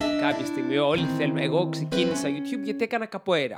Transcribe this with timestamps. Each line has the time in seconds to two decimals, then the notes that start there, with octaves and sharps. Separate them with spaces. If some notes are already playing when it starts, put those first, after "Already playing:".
0.01 D4 D#5 E5
0.31 D4 E4 D5
0.94 D#3 E3 C4
1.92 F#3 C4 B4 E5
2.11 C#4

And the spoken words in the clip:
κάποια στιγμή όλοι θέλουν. Εγώ ξεκίνησα YouTube γιατί έκανα καποέρα.